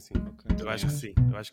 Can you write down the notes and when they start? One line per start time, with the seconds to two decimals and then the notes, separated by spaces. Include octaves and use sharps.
0.15 G#3
0.49 G#3
0.83 D3
1.17 B2